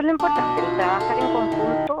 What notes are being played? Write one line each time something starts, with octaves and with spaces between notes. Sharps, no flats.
D4
B2
F4
F5
A4
E4
D#3